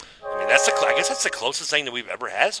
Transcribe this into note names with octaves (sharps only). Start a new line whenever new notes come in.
G#4 C5 C#5 D#5 G5 D#6